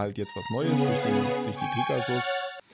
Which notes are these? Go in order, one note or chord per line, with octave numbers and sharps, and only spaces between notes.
A#5
C#3 B3 G#4
G5 G#5 C#6
C#5 F#5 F6 A6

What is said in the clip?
halt jetzt was Neues durch die durch die Pegasus.